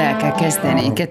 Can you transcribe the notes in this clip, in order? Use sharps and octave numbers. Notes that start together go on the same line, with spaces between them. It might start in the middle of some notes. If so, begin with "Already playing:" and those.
Already playing: A3 C6
E5
G5
G3 A5
E3 E5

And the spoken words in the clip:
el kell kezdeni. Uh-huh.